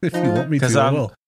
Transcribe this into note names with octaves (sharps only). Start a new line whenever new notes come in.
F3 D#4
F4
D#4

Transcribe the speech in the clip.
If you want me to, 'Cause I I'm- will.